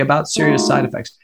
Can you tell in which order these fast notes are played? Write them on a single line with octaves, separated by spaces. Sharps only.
A3 D#4 F#4 G#3 F4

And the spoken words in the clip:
about serious side effects,